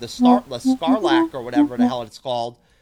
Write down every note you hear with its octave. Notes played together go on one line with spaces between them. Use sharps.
B3
C4
C4
F4
E4
D4
B3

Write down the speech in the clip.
the star the Scarlac or whatever the hell it's called,